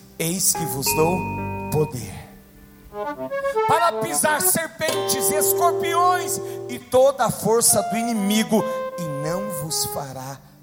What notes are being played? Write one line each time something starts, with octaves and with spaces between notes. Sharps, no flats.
B1 G4 G#5
G1 G#4 A#5 D#7
G3
G#3
D4
C3
C#5
C#5
A4
A#5
A3
D3
G2
F#4
A#2 G4
F5
B3
C5
C5
G#4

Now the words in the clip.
Eis que vos dou poder para pisar serpentes, escorpiões e toda a força do inimigo, e não vos fará